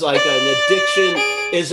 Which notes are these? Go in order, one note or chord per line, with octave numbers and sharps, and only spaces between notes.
D5
G#4 D7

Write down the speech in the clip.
like an addiction, is